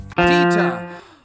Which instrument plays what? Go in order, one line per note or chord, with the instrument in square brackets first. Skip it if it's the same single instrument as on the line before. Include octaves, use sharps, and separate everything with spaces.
[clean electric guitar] F3